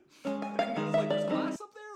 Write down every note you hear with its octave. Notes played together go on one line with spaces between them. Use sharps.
G#3 C#4
G#5
F5
D#3 G#3
E5
D5
E3 G3 C4 D#4